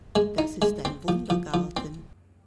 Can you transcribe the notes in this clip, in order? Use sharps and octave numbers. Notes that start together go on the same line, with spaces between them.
G#3
D#4
G#3
C4
F3
F3
F3
C4